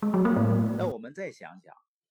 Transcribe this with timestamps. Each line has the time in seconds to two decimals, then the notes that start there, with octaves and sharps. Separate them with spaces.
0.03 G#3
0.14 F#3
0.25 A#3
0.36 A2